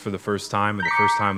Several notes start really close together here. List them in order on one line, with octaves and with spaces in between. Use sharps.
G6 A#5 B6 C#7 D6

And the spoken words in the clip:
for the first time or the first time